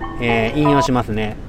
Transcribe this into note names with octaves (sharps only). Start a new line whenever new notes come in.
E4 G5 C#6
G4 G#4 F5 G#5
C#5
E5 F#5 B5 D#6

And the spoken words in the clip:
えー、引用しますね。